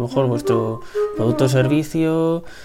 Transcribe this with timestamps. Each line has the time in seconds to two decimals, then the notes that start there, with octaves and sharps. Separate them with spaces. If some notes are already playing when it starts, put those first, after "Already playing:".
0.10 C4
0.31 D4
0.44 G4
0.52 F4
0.94 G#4
1.15 D#4
1.28 D#4
1.37 D4
1.58 D#4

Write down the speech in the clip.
mejor vuestro producto o servicio